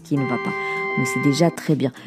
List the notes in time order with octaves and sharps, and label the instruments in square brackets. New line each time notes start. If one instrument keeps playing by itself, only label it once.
[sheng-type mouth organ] G4 C6